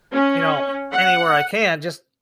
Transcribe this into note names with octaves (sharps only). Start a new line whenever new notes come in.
C#4
F#5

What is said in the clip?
you know, anywhere I can, just